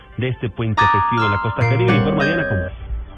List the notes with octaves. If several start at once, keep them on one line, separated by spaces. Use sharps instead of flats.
A#5 D6 D#6 F#6 G#6 A6
C6 E6 F6
A#2 C7 D7
G3 C4 G4 C#5 F#5
D#5 G6 G#6